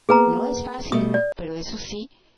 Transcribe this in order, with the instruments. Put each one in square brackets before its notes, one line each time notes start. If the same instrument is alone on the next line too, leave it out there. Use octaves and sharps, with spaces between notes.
[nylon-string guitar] A#3 B3 [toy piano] G#4 B4 A#5
[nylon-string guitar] B2 G3 A3 [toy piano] D#6
[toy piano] D5